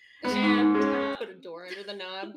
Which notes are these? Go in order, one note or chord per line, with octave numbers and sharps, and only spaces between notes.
G#3 B3
G#2
G#2
G#3 C#4